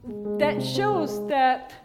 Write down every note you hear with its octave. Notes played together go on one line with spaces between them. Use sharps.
G#3
G#3
C3
C3
C4
G#3
G#3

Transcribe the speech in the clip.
that shows that